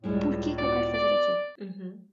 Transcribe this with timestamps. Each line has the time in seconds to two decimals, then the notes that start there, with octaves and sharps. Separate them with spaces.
0.04 C#2 A2 G3 G#3 E4
0.58 B3 D4 F#4 D5
0.93 D5